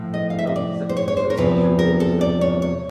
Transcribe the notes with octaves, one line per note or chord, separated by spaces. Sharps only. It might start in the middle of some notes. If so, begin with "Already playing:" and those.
Already playing: A2 F3 A3
D#5
F5
E5
D#5
D5
C5
C#5
C#5
C5
A#4
E2 C3 F3 B4
A#4
A4
D5
C#5
C#5